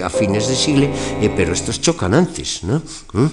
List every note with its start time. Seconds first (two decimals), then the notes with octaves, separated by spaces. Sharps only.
0.14 E2 G2 C5
0.71 C#3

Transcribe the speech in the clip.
a fines de siglo, pero estos chocan antes, ¿no?